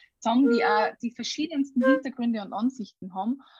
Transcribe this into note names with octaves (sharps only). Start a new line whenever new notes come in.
A#4
C5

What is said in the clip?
zusammen, die auch die verschiedensten Hintergründe und Ansichten haben.